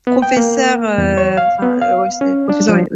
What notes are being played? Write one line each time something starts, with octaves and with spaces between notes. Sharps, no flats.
B3
G5
A#3
E2
C#5
F5
B3
F5
C#4
D4
F3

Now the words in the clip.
professeur, euh, enfin, euh, professeur,